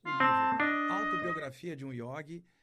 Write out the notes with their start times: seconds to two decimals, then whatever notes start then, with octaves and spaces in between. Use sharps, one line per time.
0.06 F4
0.20 C4 A5
0.60 D4 D#5